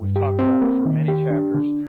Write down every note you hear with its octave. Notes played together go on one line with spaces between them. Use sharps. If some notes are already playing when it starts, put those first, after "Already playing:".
Already playing: G2
G4
C4
A#3
D#3
G4
D4
D3